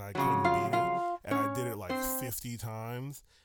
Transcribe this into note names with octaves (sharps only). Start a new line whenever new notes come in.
F2 C#3 F#3
F4 F5
F4 F5
C#4 C#5
C4 C5